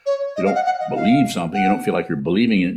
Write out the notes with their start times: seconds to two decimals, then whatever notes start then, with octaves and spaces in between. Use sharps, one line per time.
0.06 C#5
0.36 D#5
0.45 F5
0.55 F#5
0.65 F#5
0.80 D#5
0.95 F5
1.54 F#5